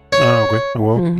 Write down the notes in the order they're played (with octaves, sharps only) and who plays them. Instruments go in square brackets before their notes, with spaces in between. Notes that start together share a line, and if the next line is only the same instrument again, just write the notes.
[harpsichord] C#5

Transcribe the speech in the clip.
Ah, ok. Ujú.